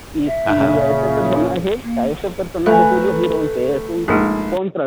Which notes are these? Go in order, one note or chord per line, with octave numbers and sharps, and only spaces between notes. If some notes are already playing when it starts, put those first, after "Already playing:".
E5
A#2 C#3
A#3
A3 B4 E5 F5 G#5 A#5
A#1 G#3 D#4 G#4